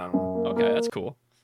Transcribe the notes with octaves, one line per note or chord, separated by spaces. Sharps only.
F#2
A#3
A#3